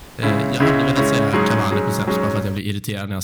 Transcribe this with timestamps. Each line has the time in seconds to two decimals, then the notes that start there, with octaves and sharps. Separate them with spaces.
0.22 C#2 C#3 G#3 C#4 E4
0.60 C#2 C#3 G#3 C#4 E4
0.96 C#2 C#3 G#3 C#4 E4
1.33 G#2 F#3 C#4 G#4
1.70 G#2 F#3 C#4 G#4
2.07 G#2 F#3 C#4 G#4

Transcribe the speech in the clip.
Jag hade velat säga Cavani på sämst bara för att jag blir irriterad när jag